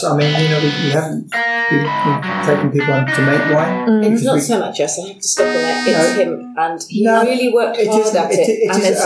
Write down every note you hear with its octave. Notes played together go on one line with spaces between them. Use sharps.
C2 B3
A#4 F5
G#2 B5
G2 F#3
D4
D4 D#4
B2
B3 D#4 G#4 D#5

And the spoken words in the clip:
I mean, you know, we, we haven't, we, we've taken people on to make wine. Mm. It's not we- so much us. I have to stop in there. It's No. him, and he No, really worked hard isn't- at it- it, it and isn't has,